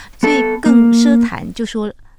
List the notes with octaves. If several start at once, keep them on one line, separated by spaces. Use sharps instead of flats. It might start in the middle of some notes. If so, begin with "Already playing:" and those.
B3 A4
A#3